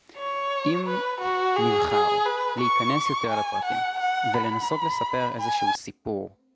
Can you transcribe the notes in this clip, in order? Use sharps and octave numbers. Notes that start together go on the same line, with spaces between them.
C#5
B4
F#4
G#4
G#4
B4
C#6
G#5
F#5
F#5
B5
G#5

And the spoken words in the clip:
אם נבחר להיכנס יותר לפרטים ולנסות לספר איזשהו סיפור